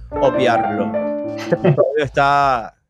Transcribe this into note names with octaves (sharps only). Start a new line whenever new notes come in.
D4 A4
C5
A2 D5
A2 G5
F5
A3
D5
D4
A2
A2